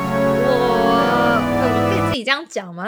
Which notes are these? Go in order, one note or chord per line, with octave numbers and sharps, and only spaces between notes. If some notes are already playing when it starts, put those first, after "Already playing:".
Already playing: C#3 F#3 A3 C#4 C#5
G#2 E3 B3 D5
E5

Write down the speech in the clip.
我，哎，我可以自己这样讲吗？